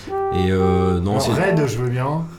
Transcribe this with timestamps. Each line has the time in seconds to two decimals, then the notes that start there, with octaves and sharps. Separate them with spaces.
0.10 G4
0.60 G4
1.08 A3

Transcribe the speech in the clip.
Et euh, non, Non, c'est Red, je veux bien.